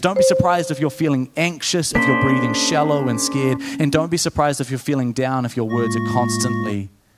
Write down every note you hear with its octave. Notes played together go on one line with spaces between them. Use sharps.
C5
A#3 C#4 D4 G#4 C5 B6
A2 G#3 A#3 F4 C#6 A#6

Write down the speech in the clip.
Don't be surprised if you're feeling anxious, if you're breathing shallow and scared, and don't be surprised if you're feeling down if your words are constantly